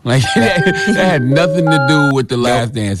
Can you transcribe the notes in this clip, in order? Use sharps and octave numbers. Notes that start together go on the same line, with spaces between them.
G5 G6
G4
D#4
C#5
G#5 F6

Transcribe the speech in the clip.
Like that, had nothing to do with the last dance.